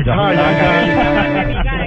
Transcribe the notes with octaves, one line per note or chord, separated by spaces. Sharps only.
D4 E4